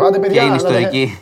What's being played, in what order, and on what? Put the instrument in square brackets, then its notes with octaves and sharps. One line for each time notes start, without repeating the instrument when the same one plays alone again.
[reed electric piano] G4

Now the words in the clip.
Άντε, παιδιά, είναι να τα- ιστορική.